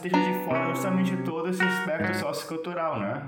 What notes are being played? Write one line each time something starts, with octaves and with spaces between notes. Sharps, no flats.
B3 D4 A#5
C3 C#4
F#4 A#4
G#2 F#3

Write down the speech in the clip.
deixa de fora justamente todo esse aspecto sociocultural, né?